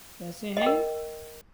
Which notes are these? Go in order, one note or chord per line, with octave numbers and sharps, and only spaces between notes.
A#4 D#5 G5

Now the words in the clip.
कैसे हैं?